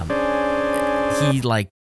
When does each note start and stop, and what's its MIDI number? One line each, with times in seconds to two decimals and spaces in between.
0.10 1.31 61
0.10 1.31 62
0.10 1.31 68
0.10 1.31 72
0.10 1.31 74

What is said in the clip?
um he like